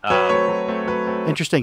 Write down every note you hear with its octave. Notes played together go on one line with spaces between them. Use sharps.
F#3 B4 C#5
A3 C4 B4 C#5
F#3
A3 C4
F#3 B4
A3 C4